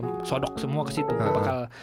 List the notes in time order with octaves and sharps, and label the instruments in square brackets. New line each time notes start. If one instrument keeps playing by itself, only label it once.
[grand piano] F3 F#4 G#4
C#4
A3
C#3
A4
E3 G#4 A#4
A4 B4
A#3